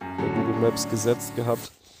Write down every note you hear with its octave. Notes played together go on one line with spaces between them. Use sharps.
F#2
D3 F#3 A4
A2 C#4
F#3 D4